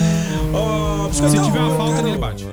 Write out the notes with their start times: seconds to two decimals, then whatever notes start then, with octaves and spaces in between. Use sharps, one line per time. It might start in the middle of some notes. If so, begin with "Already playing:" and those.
Already playing: E3
0.30 D#3
1.12 D3
1.53 D#3